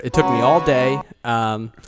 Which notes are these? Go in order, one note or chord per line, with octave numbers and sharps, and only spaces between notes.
C#3 F#3 G#3 C#4 F#4 B4